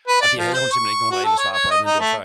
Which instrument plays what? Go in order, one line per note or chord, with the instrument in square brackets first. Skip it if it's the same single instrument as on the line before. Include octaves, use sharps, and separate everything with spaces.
[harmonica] B4
D5
F3
C5
C#6
F#4
A4
C#5
C#5
D#5
D#4
A3